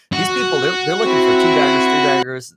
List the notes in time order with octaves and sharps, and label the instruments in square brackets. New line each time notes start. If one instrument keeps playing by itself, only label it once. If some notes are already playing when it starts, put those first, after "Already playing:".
[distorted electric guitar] F#4
[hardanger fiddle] C4 E4